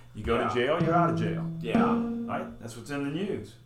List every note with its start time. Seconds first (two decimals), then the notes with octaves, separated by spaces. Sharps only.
0.80 E3
1.74 A#3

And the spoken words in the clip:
You go Yeah. to jail, you're out of jail. Yeah. right? That's what's in the news.